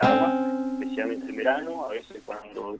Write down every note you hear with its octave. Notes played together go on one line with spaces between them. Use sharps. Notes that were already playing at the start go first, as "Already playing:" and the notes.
C4 C#4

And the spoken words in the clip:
agua, especialmente en verano, a veces cuando